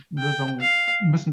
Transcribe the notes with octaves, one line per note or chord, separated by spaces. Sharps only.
G5
F5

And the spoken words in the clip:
Lösungen müssen